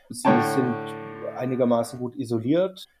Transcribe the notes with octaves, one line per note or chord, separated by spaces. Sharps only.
A2 D3 C#5 G5 A5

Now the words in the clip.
Sie sind einigermaßen gut isoliert.